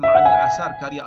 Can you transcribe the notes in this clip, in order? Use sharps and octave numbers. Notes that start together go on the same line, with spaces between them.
E5
F#5
G#5